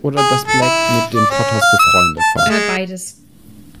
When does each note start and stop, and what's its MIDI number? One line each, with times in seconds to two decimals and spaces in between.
0.17 0.37 68
0.48 0.61 69
0.61 1.03 64
1.15 1.27 74
1.31 1.61 61
1.61 1.75 77
1.79 2.07 88
2.20 2.31 81
2.38 2.45 77
2.50 2.75 56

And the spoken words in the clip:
oder dass Black mit den Potters befreundet war? Äh, beides.